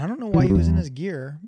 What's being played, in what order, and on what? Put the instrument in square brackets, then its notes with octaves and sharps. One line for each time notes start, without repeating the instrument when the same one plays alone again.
[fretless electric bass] E3
C3
F#3
G2
E2